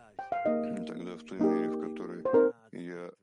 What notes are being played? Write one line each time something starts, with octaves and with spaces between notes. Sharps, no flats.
G5
F5
A#3 D#4 G4 D#5
A#3 D#4 G4
C5
C4 D#4 A#4